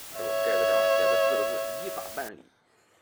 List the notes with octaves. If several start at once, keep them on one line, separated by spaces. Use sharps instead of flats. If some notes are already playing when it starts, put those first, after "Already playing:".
C#5 E5